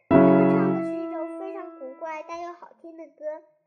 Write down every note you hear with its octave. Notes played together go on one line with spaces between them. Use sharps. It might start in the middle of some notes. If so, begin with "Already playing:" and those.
C#3 F#3 C#4 E4 E5